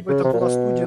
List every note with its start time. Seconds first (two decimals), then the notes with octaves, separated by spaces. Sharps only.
0.09 C#3
0.24 C3
0.33 A#2
0.40 B2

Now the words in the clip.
бы это была студия